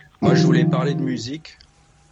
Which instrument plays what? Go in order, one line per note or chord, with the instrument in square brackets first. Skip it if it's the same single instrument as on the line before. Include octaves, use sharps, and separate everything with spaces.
[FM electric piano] D3 E3 F#3 D#4 F4 G4